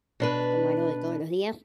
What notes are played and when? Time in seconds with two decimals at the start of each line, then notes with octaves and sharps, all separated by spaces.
0.20 B2 D4 B4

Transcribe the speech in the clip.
es como algo de todos los días.